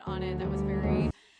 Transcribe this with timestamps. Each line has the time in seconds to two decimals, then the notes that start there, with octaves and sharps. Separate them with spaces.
0.07 D2 F#3
0.40 F#3
0.44 D2 G3
0.83 D#2 F#3 G#3